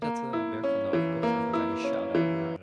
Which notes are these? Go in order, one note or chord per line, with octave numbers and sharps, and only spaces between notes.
A#3
E4
C#4
E3
A#3
E4
C#4
E3